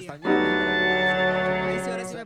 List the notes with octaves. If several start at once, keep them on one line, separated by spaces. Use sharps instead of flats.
D2 F#3 G3 B3 D#4 F#5 A5